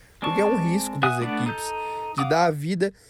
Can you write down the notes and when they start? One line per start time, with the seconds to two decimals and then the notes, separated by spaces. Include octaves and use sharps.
0.22 G#3 C4 D5 A5 C#6
1.03 E5 F#5 G#5 D#6 F#6
1.21 A3 B3 D4 D5 F#5
1.46 D#4 A4 G6
2.18 F5 F#5 D6 D#6